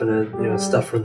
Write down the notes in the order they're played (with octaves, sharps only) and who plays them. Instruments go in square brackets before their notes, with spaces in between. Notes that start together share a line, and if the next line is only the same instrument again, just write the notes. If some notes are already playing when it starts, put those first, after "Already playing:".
Already playing: [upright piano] A4
[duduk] A3
[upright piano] G4
[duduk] G3 [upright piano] G#4
[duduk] F#3
[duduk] G3 [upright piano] G4
[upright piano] G4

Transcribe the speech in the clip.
and uh, you know stuff from